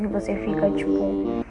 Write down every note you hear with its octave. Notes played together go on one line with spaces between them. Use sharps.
A2
D#3
G2
G2
A#2